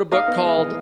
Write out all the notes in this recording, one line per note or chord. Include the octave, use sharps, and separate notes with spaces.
D#4 D#5 F5
B3
G#3
E3